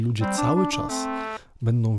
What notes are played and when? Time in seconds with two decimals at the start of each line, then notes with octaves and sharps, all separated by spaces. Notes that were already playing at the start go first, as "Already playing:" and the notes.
0.20 G3 C4
0.38 D4
0.56 D4
0.72 D4
0.90 A3 C4